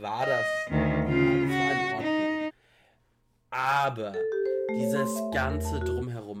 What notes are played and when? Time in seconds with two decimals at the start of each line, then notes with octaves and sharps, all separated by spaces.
0.21 D#5
0.70 D2 D#3
1.08 C#3 F4
1.50 F#4
2.01 D#4
4.14 A4
4.32 G4
4.46 C5
4.69 A3
4.80 C#5
4.96 C6
5.16 E5
5.32 E2
5.50 A#4
5.65 A5
5.81 F#4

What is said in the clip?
war das, ja, das war in Ordnung. Aber dieses ganze Drumherum